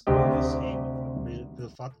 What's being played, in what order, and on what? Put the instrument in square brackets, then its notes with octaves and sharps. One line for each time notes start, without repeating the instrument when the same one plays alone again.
[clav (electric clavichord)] D2 C3 G4 D#5